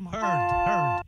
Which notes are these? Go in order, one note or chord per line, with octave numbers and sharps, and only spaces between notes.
F4 A5